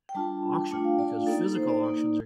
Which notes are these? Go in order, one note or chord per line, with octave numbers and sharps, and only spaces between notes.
G5
G3 D4 F4 A5
A3 D4 F4 G5
F5
D5
A#3 D#4 A4
C5
D5
A#3 D#4